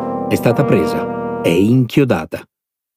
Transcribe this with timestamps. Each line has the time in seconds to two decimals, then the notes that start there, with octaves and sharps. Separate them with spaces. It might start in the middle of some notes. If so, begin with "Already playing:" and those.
Already playing: E2 B2 G3 A#3 C4
0.50 A#3
1.07 A#3